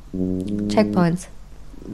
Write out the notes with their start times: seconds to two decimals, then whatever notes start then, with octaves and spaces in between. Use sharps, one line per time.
0.14 F#2
0.46 G#2